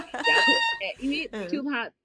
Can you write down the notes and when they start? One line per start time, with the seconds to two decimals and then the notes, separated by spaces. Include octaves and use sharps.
0.25 A#5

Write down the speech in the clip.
然后哎，因为就怕